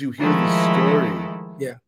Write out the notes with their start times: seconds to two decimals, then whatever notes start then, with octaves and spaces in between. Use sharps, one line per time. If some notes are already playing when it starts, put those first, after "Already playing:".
0.19 D#3 F3 G#3 A3 E4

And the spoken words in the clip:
you hear the story, Yeah.